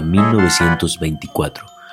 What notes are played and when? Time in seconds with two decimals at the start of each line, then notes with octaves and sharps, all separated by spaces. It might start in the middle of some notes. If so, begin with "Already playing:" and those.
0.17 E4 G#4 A4 C#5 D#5 E5
0.38 F#5 A5 C6 F6
0.60 F4 B4 D5 F#5 G#5 B5